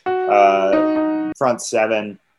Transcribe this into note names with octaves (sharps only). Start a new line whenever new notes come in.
F#4
D#4
D#4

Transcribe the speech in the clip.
uh, front seven,